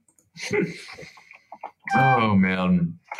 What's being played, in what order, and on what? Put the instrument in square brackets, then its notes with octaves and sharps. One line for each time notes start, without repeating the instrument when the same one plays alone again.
[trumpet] G5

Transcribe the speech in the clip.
oh man!